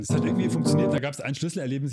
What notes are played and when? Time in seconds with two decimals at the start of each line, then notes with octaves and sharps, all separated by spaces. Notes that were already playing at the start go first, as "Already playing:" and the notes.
0.09 A#2 F3 G#3 B3
0.65 G2 D3 G3 A#3